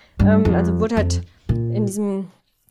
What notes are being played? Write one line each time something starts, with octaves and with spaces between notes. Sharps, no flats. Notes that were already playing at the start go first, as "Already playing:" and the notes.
G2
F2
F2
A#2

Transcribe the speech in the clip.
ähm, also wurde halt in diesem,